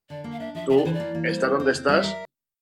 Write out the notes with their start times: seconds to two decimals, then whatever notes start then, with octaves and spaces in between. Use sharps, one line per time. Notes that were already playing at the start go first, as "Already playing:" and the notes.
0.10 D3 D5
0.24 A#3
0.32 F5
0.40 D4 E5
0.55 F3 E5
0.70 D4 E5
0.77 D5
0.85 E3 C5
0.93 D5
1.00 A#3
1.15 A#3
1.25 D5
1.29 G3 C5
1.45 C4
1.60 C4
1.75 C4
1.89 G3 E5
2.04 A#4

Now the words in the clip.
tú estás donde estás